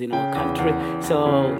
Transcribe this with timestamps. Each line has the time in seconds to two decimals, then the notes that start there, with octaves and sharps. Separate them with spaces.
0.12 C#3 G5
0.35 E2
0.58 E2
0.81 E2
1.03 E2
1.26 C#3